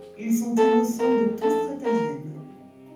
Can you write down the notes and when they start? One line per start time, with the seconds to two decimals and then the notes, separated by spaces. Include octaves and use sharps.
0.58 A4
1.00 A#4
1.42 A4
1.85 A#4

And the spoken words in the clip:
Ils sont innocents de tout stratagème.